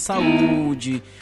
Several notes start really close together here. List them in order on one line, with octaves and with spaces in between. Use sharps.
A3 B3 D#4 E4